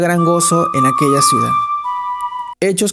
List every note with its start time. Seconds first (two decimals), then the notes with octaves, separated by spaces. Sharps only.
0.18 D6
0.51 D#6
0.73 D6
0.95 C#6
1.08 D#6
1.17 D6
1.84 B5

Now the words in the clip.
gran gozo en aquella ciudad. Hechos